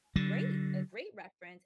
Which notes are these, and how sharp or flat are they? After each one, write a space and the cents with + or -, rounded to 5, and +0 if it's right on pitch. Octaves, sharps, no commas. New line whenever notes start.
D3 -15 F#3 +30